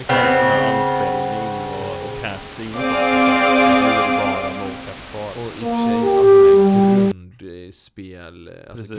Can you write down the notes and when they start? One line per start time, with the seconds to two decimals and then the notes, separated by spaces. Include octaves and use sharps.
0.09 C#3 B3 C4
2.76 C4 G#4 D5 F5 D6
5.61 A#3
6.03 G4
6.52 G3